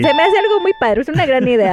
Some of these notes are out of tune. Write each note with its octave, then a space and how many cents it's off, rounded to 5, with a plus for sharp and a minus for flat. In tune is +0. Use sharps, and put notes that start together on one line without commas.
A5 +5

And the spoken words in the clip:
se me hace algo muy padre, es una gran idea.